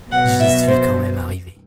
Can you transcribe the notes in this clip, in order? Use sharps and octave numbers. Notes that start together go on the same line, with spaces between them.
B2 F#3 B3 F#5
E5
C5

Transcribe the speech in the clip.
j'y suis quand même arrivé.